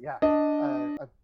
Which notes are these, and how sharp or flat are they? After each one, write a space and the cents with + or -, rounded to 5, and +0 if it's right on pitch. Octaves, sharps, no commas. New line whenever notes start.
D4 +0 D#5 +0